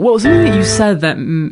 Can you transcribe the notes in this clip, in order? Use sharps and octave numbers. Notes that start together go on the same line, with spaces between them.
G#1 D#2 C3 A3 G4 E5 A6 A#6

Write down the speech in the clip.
Well, something that you said that.